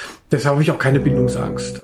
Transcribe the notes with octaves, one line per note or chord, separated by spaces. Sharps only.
C2 B2 B3